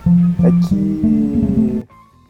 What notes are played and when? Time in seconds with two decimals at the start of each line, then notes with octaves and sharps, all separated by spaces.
0.06 F3
0.39 F3
0.71 G3
1.03 A3
1.35 A#3
1.42 A3
1.49 G3
1.57 A3